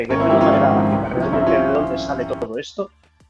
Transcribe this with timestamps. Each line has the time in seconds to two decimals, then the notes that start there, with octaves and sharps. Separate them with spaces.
0.09 G#1 A#3 C#4
0.20 C4 E4
0.30 G#2 F3 E4 G4
0.41 C#4 F4
0.51 G#1 C4
0.71 G#2 F3
0.92 C2
1.13 C3 F3
1.22 C#4
1.32 C2 C4 E4
1.46 C#4 F4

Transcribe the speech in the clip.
y ver de una manera básica realmente de dónde sale todo esto,